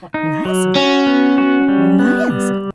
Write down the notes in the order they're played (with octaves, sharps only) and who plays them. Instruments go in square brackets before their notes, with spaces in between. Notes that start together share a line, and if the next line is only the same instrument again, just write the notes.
[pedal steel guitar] D#4
F#3
[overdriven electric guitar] C#4 [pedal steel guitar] F#4
[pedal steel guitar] B3
F#4
G3
B3
G3